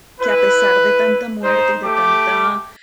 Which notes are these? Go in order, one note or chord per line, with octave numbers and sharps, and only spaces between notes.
E4 B4
D#4 C5
A3 G4 D6